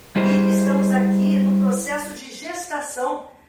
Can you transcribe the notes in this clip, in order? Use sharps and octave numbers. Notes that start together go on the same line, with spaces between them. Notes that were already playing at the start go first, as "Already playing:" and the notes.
G3 E4 G#4 C5 D#5